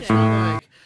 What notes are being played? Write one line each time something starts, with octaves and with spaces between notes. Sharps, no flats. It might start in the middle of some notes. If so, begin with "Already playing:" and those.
A2